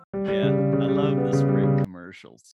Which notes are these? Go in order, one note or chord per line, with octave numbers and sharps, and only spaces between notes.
G3
G3
C#3
C#3
C#3
G3
C#3
B3
C#3
G3
C#3